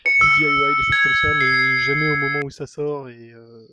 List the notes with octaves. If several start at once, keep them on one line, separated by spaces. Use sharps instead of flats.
C#7
E6
G#6
C7